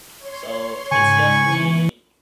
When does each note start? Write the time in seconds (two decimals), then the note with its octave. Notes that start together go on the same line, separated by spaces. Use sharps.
0.18 C#5 C6
0.91 G#2 C#3 G#5 B5 C#6
1.41 E3